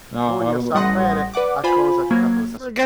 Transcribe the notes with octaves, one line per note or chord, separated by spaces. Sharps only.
A1 G3 F#5 C6 D#6 A#6
B4 D5 F#5 D6
F4 C5 G#5 B5
F#3 A#3 G#6